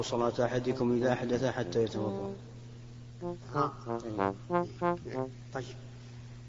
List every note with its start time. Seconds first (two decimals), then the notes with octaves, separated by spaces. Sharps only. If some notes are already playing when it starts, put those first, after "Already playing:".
0.66 C3
0.99 A#2
1.31 F2
1.63 F2
1.94 G3
3.21 F3
3.54 D3
3.86 A#2
4.18 G2
4.50 F3
4.82 F3
5.13 C3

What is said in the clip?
صلاة أحدكم إذا أحدث حتى يتوضأ. آه. طيب.